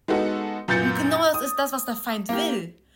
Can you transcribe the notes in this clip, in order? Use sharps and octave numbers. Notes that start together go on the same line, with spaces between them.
G#3 B3 D#4 F#4 A4
F#2 A#2 B3 G6 A6 C#7
D#6
A#3 G4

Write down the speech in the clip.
Und genau das ist das, was der Feind will.